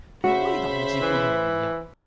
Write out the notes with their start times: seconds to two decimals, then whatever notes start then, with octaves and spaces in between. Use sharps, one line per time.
0.24 C#3 F#4 C5 E5 B5
1.01 E3